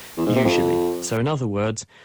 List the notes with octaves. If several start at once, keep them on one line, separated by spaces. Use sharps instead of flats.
E2
G#2
C3
F2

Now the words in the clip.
usually. So, in other words,